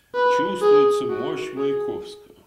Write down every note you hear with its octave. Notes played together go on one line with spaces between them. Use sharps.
B4
G#4
F#4
G#4